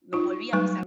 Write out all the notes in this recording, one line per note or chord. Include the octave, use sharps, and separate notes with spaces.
D#4 F4
F#3 G3 A3 D#4 B4